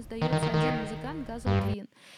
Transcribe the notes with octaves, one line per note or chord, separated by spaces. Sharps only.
D#3
D#3
D#3
D#3
G2